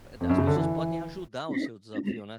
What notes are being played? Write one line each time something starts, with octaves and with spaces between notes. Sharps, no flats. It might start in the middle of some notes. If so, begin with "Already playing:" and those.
F2
F#2
C#3
D3
E3